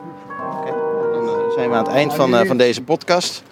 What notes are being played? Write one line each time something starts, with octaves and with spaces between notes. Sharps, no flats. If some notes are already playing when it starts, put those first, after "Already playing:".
Already playing: D3 G3 B4
C#5
C3 D#3 F#3 C5
B4
A#4
B4
D3 G3 B3 C5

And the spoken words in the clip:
Oké, nou, dan eh, zijn we aan het eind van, eh, van deze podcast.